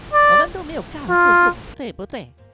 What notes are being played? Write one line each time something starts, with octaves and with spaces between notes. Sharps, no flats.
D5
F4